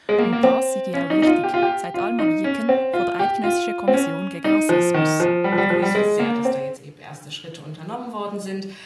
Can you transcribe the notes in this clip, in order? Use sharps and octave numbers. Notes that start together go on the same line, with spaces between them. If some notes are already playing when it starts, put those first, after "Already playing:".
G#3
A#3
A#3
C4
C#4
D#4
D#4
F4
G4
F4
G4
F4
D#4
C#4
C4
F4
G4
F4
C4
C#4
D#4
F3
D#3
F3
G3
F3
G3
F3
G3
G#3
A#3
C4